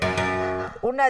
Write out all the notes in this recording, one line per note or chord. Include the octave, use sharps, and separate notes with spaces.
F#2
F#2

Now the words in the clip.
Una